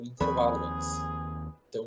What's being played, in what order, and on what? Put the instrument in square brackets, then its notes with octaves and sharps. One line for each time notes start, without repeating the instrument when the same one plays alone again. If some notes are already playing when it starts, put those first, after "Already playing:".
[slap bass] D#2 F3 C4 [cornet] G#4 [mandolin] B4 B5 C#6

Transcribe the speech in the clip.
um intervalo antes. Então,